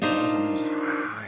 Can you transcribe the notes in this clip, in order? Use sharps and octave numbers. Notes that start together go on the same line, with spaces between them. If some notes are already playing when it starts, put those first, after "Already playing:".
D4 D#4 F4 A#4 C5